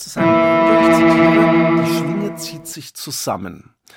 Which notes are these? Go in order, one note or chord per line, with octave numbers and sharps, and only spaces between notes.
E3 A#3